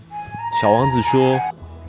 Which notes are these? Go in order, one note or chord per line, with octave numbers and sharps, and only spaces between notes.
G#5
A#5
A#5
G#5
A#5
A#5
G#5
G#5
F#5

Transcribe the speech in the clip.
小王子说